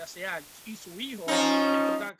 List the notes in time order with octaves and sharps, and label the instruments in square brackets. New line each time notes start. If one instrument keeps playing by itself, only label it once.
[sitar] F3 D#4 [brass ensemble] C#4